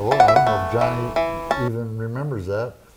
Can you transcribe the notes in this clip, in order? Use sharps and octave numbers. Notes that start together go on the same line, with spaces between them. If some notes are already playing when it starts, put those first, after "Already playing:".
E3 A5
F#5
E5
F#5
A3
E3
E3
C#4 A5